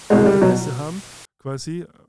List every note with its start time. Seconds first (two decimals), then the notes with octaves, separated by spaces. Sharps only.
0.10 C2 B2 G#3
0.26 G3
0.41 B2 F#3